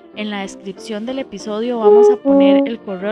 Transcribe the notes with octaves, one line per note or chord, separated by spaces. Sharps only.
G#4
C#4